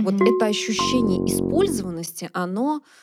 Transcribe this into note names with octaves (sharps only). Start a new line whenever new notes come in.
F#4
F#1 C6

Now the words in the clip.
Вот это ощущение использованности, оно